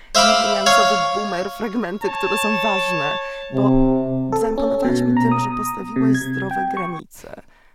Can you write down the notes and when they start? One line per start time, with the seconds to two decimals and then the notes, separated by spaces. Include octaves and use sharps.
0.15 C5 E5 F5 B5 D6
0.66 C#5 F5
2.03 C#5 A5
3.53 C3
4.32 A4
4.58 C#4
4.85 B2
5.17 A#5
5.31 D#6
5.96 C3
6.15 G#6
6.51 G5
6.77 C#6